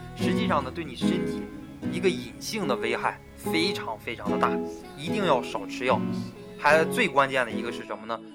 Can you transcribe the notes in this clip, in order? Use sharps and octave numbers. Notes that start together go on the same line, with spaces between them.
A#2 F#3 B3 F#4
D#3 G#3 B3 D#4
B2 F#3 B3 D#4
G#3 C#4 G#4
A#2 G#3 C#4 G#4
F#3 B3 E4 G#4
E3 B3 E4 G#4
A#2 F#3 B3
C#3 F#3 C#4 G#4
G#3 B3 F#4